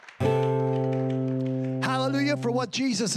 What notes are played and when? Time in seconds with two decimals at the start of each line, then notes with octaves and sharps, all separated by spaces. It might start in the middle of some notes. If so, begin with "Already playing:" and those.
0.20 C3 C4 A4